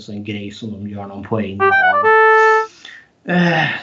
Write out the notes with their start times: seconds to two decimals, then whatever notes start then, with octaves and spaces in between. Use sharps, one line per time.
1.60 G4
1.71 G5
1.82 F#5
1.93 D5
2.04 A4